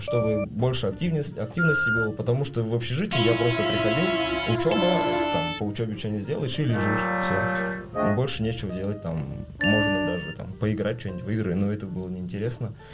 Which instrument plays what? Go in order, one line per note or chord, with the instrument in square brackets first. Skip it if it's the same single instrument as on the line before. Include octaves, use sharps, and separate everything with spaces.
[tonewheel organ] D5
[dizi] F6
[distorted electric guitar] C#4 [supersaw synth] E4 F4
[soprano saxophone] E5
[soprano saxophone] D4 [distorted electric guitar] A4
[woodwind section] A#2 F#3 G3 A3
F3 G#3 A3 D4 D#5
[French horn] D4 [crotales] A6 F7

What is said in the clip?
чтобы больше активности, активности было, потому что в общежитии я просто приходил, учеба, там, по учебе что не сделаешь и лежишь, все. Больше нечего делать, там, можно даже там поиграть что-нибудь в игры, но это было неинтересно.